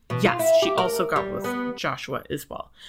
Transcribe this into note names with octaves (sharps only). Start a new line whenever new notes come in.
B2
F4
E4
G4
A#4
G3
B3